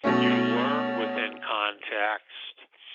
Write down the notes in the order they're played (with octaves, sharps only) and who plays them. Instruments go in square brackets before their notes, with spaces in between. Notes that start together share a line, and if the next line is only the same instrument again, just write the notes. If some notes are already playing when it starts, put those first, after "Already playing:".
[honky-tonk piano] B2 F#3 A3 C#4